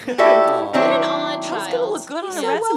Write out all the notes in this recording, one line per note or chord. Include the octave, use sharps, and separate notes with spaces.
E4 F#4 G4 A4 D5 E5
D#3 F#3 C4 D4 E4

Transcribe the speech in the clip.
What an odd child. How's gonna look good on so a resume?